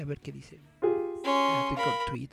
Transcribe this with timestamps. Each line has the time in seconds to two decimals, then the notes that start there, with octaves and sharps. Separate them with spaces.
0.82 F4 G4 G#4
1.24 C#4 C6
1.77 A#4 F5 B5